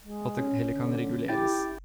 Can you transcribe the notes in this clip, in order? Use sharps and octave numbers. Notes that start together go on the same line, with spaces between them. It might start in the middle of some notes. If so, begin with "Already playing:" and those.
G#3
C#4
D3
E4 G4 G5 A6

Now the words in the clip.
og at det heller kan reguleres